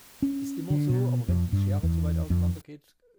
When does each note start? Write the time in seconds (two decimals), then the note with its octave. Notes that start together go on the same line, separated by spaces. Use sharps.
0.22 C#4
0.70 D3
0.89 B2
1.28 F2
1.52 G2
1.83 E2
2.30 F2